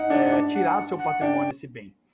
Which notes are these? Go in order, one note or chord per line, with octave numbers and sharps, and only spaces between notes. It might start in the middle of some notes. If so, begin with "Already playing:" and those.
Already playing: D#4 F#5
D4
D4
F#5
F#5
D4 G5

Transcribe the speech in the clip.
é, tirar do seu patrimônio esse bem.